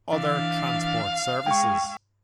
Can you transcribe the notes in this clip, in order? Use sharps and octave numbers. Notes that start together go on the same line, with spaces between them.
E3 D4 F5
G#3 G5 C#6